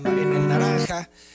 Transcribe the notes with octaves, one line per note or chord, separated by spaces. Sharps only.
G3 F#4
D3
A#3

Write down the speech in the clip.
en el naranja,